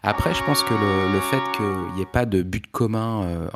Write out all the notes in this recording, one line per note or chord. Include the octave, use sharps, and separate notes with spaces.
C#4 F#4 F#5 A#5 C#6 D6